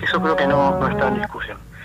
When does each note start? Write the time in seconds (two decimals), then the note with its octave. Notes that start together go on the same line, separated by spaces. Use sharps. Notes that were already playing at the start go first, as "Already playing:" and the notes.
0.09 F#3
0.46 D#2 C#3
0.83 G#3